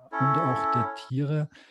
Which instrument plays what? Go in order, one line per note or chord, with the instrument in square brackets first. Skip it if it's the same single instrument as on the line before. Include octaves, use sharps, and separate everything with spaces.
[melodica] C#4 E4 A4 C#5